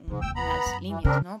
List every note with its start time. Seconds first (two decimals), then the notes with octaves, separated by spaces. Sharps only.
0.08 G#2 C3 F3
0.22 F1 D#2 G5 E6
0.36 B3 A#5 B5
0.66 F#2
0.88 E3
1.05 C#3 C4 D4 A#4